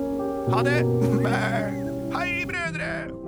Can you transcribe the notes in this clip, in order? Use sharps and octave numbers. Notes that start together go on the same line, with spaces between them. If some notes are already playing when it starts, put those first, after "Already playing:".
Already playing: A#3 C#4
G4
B2
A#3
C#4
G3
C#4
E4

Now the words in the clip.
Ha det! Hei, brødre!